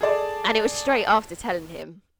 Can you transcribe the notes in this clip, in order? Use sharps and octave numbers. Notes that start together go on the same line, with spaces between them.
G#4 A4 D5 A5